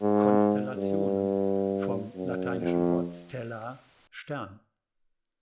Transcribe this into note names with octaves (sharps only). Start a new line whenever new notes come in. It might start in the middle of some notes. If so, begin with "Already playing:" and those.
Already playing: G#2
G2
F#2
F2